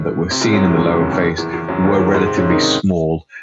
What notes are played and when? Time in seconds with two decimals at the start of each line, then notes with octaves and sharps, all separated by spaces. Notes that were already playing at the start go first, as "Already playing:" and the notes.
Already playing: A2 A3
0.31 C3 C4
0.41 G#2 G#3
0.53 F#2 F#3
0.65 E2 E3
0.76 D#2 D#3
0.88 C3
1.00 C#3
1.10 D#2 D#3
1.37 E2 E3
1.53 E2 E3
1.68 F#2 F#3
1.83 D#2 D#3
2.00 E2 E3
2.15 G#2 G#3
2.26 C3 C4
2.38 C#3 C#4
2.50 D#3 D#4
2.61 D#3 D#4